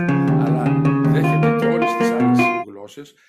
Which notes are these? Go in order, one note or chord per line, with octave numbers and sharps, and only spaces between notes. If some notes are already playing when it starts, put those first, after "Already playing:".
Already playing: F3
C#3
D#2
D#2
C#3
C#3
D#2
F4
A#3
A#3
F4
A#3
B2
F4